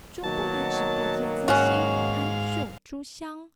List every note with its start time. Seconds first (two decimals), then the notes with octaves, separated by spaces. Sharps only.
0.24 B2 D#3 F#3 A#3 A5
1.48 G#2 C#4 F#4 F5